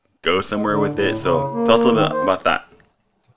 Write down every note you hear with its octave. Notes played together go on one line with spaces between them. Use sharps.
G#3
D3
A2
C#3
A#3
D#3
C5